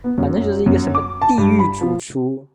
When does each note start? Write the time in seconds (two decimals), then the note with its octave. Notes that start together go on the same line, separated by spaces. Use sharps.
0.04 B3
0.18 F#2
0.66 F#2
0.95 D6
1.22 A5
1.38 G2
1.59 B5
1.81 F3